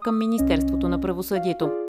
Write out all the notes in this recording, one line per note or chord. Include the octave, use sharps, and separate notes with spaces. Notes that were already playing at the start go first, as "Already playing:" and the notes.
D#6
C2 C#4 D#5
F#4 F5
F4 G#4 D5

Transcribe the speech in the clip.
към Министерството на правосъдието.